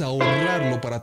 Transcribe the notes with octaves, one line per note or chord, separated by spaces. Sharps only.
A3 E4 C5